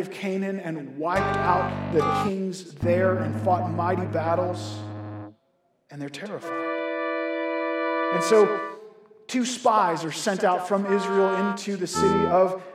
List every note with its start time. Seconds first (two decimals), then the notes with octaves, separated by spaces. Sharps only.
1.16 G1 G#3 A3 G4
1.99 C4 D4 G#4
2.82 G#2 A3 A#3
6.42 E4 B4 D5
10.87 A#3
11.95 E2 A4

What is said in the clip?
of Canaan and wiped out the kings there and fought mighty battles. And they're terrified. And so, two spies are sent out from Israel into the city of